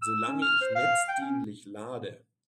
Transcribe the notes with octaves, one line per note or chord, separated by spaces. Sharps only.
E6
C#4
F6
C5
F5
G5
C#4